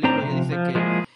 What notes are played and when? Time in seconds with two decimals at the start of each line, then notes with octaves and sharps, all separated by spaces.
0.03 A2 C4 D4 C5 A#5
0.23 C3 F3
0.52 F3
0.75 F3 G#3 A#3 D4 E4 G#4